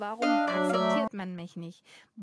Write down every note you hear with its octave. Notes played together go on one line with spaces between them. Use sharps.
D4 D#5 F5
F#3 D5 E5
F5
A3 D5 E5